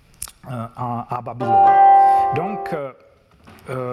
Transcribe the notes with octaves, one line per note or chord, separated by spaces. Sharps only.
G3 F4
G4 C5 C#5